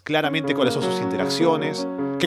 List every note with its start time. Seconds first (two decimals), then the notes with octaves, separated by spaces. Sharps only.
0.24 C#4
0.44 C#3
0.63 A#3
0.82 F#3
1.02 C#4
1.20 C#3
1.40 A#3
1.59 F#3
1.78 C#4
1.98 C#3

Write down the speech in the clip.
claramente cuáles son sus interacciones, qué